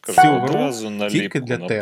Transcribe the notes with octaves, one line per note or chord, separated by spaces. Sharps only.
F#5